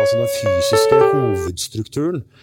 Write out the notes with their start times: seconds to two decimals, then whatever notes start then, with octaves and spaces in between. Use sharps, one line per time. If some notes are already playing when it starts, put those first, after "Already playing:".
Already playing: C#5
0.46 C#5
0.73 A4
0.92 A4
1.01 G4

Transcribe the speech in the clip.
altså den fysiske hovedstrukturen